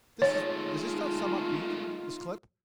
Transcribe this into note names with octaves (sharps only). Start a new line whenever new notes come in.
G#3 A3 D#4 F4 C#5